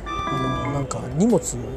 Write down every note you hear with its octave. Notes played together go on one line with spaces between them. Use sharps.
D6 D#6 A6
C3 F#3 E4
D4
B2 C#4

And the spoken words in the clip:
あのなんか荷物